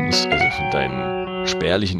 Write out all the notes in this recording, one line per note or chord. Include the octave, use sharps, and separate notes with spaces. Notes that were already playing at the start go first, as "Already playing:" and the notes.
Already playing: B3
F#3
F5
F#5
F#3 G5
F#3
F#3